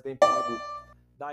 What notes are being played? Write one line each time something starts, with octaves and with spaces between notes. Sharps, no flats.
D5